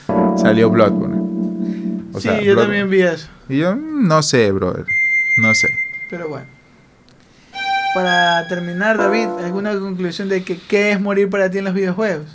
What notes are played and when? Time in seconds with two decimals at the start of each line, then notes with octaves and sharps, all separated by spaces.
0.09 F#3 G3 A3 A#3 D4 E4
4.88 C7
7.56 G5
8.07 G#6
8.98 D4 F4 B4 E5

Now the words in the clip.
salió Bloodborne. O sí, sea, yo Bloodborne. también vi eso. Y yo, mm, no sé, brother. No sé. Pero bueno. Para terminar, David, ¿alguna conclusión de que qué es morir para ti en los videojuegos?